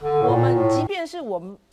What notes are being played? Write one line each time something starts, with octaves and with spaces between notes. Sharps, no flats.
D3
A2
A#2
A2